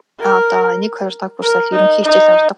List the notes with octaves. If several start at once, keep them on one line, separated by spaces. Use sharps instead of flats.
A#4
A#4
D#4
D#4